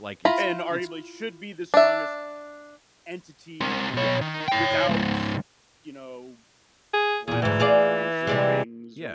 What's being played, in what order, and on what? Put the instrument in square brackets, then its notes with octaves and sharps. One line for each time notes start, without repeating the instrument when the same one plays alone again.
[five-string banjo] E4 F4 A#5 B5
D4 E5
[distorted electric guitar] C3 A#4
B2 C#5
D#3
C#5 G5
C#2 G#2
[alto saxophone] G#4
[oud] E2 A#2 [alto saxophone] G#4
[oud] D2 G#2 [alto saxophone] E3
[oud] F4 G#4 D5
C3 G3 G#3